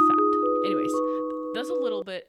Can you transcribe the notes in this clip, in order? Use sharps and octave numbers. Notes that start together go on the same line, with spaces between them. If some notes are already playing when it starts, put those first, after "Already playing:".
Already playing: D#4 F4 D#6
G#4
B4
D#4
B4 C#6
B4
B4
B4